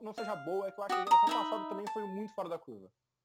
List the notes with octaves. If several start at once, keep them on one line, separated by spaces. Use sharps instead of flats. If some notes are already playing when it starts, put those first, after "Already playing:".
F5
F#4 G4 D#6
A#5 D#6
D#4 E5 B5
A5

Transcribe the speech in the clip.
não seja boa, é que eu acho que a geração passada também foi muito fora da curva.